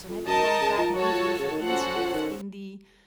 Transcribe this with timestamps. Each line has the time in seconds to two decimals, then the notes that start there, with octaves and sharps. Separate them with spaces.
0.09 F2
0.26 F#2 D#4 A#4 D#5 A5
0.61 C#3
0.78 F3
0.94 F#3 F#4 A4 C#5 A5
1.12 F3
1.39 C#3
1.51 D#3
1.62 F3 C#4 F#4 A4 C5 F#5
1.96 F3
2.14 D#3